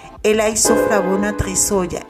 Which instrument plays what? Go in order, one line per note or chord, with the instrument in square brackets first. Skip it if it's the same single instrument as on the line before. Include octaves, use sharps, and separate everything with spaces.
[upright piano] D4 G#4 B4 C5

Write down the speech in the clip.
es la isoflavona trisoya.